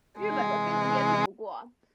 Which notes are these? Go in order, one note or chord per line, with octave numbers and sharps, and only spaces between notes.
C3 E3 G#3